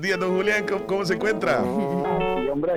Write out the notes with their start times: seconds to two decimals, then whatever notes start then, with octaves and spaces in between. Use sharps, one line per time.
0.13 A2 A4
0.29 G#4
1.09 A3
1.19 B3
1.30 D#4
1.41 B2
1.73 C#3
2.04 F#3 G#4
2.20 A4
2.36 A4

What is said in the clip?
días, don Julián. ¿Cómo, se encuentra? Aquí, hombre,